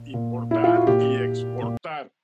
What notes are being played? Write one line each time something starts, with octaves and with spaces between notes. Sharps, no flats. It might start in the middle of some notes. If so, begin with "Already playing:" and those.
Already playing: A#2
A#2
E4
F4
F#4
A#2 G4
A#2